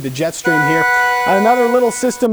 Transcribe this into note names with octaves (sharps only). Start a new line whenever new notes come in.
B4 F#5 F#6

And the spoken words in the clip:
the jet stream here. Another little system